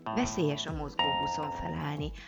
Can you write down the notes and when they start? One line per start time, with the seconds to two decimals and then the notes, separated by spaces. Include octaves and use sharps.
0.06 A2
0.99 F2 A#5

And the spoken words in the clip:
Veszélyes a mozgóbuszon felállni,